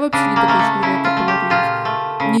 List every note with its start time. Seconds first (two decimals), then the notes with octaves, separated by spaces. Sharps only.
0.13 C#3 D4
0.36 A#3
0.48 A3 A#3
0.59 A3
0.82 C#3 E4
1.04 F4
1.17 A3
1.28 G4
1.50 A#2 F4
1.85 A3
2.20 C#3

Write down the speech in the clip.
вообще не такой человек, который не